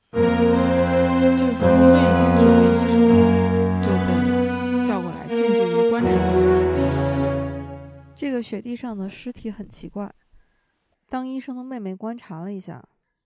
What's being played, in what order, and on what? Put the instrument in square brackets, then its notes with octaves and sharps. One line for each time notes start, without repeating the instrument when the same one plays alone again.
[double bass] F2 [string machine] A#3 A#4
[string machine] C4 C5
[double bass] F2 [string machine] C4 C5
[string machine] B3 B4
A#3 A#4
[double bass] F#2
[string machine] B3 B4
A#3 A#4
[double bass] E2 [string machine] F#3 F#4
[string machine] C#3 C#4